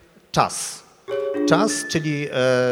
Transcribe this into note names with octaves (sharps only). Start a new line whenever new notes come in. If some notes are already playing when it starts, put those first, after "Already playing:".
G4 G#4 C#5
D4 F4 G#4
A6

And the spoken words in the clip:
czas. Czas, czyli e,